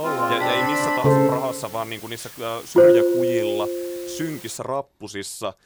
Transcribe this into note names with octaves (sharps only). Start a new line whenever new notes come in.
G#3 C4 F4
C4 D4 B5
C#3 A4 C5
F4 C5